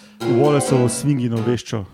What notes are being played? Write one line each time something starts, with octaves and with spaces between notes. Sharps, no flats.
E4 F4 G4 A#4 B4 C#5
D4 G4 C5 F#5
G#3 A#3 C#4 E4 B4 E5
C#3
G#2 B2 G#3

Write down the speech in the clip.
Wallaceovo svingino veščo.